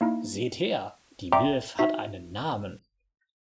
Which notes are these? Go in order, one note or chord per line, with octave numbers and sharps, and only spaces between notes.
A#3 D#4 E4
D5 E5 G5 A#5 C6 D6
D#4 F#4 E5